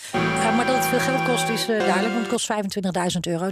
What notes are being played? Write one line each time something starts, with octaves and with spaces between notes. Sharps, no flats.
C2 A2 E3 A#3 F#4 C#5 G5
G3 F4 C5 F#5 F6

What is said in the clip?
Eh, maar dat het veel geld kost is duidelijk, want het kost 25.000 euro.